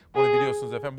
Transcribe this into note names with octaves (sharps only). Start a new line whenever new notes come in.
G#4